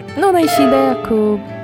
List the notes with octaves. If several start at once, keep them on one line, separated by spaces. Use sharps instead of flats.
G#4 A4 E5 F5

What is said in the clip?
Nu, dar și ideea că